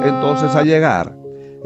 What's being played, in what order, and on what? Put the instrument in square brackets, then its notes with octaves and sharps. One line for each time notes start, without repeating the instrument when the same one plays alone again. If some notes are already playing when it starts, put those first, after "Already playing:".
Already playing: [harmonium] C4